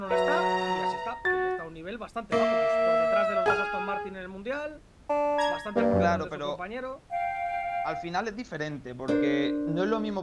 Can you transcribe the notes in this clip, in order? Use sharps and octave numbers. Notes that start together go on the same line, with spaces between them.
F#3 B4 E5 A#5
F#4 A6
A#3 E5
G#4 G#5 F6
D4
A#5 G#6
G2 A#3
F#2
F5 G5
D4 A#4 C5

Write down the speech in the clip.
no lo está y así está, que está a un nivel bastante bajo. Pues por detrás de los dos Aston Martin en el mundial, bastante por detrás Claro, de su pero- compañero. Al final es diferente, porque no es lo mismo,